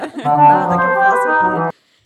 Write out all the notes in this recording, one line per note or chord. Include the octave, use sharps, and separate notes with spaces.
D3
D4
F#3
F3
C5
G4
B4
D#4
F#3
E3